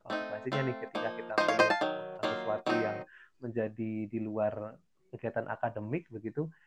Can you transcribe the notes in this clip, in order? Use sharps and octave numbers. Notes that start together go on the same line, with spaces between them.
A3 C4 D#4
A3 C4 F5
F3 A#3 D#4
F3 A#3 D#4 C5 D#5
C#5 F5
C5 D#5
F5 A5
D#3 F#3
D#3 F#3 A#3 F4
D#3 F#3 C4 D#4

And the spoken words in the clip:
konsekuensinya nih ketika kita milih untuk melakukan sesuatu yang menjadi di luar kegiatan akademik begitu